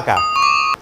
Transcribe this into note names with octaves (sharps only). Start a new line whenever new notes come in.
D#6
C#6
D6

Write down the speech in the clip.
कहा।